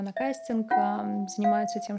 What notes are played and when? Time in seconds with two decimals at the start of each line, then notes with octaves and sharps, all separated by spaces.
0.17 E5
0.71 C#4 F4 F#5
1.44 F5